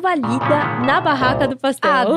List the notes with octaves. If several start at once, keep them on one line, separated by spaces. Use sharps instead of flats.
A#2 C#3
A#2 C#3 F3 A#3 C#4
A#2 D3 D#3 G#3 B3
B2 E5
C2 A#2 A#5